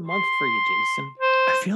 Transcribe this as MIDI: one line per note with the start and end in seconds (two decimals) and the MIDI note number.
0.07 1.11 84
1.19 1.59 72